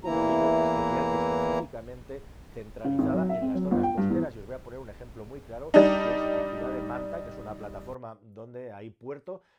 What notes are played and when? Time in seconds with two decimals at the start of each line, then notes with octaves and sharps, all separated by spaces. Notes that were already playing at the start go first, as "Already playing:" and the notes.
0.05 E2 E3 A#3 E4 A#5
2.84 C#3
2.99 G#1
3.13 F#3
3.29 E5
3.42 C4
3.55 F#3
3.71 G1
3.83 G5
3.98 G2
4.10 E2
5.74 G3 D4 D#4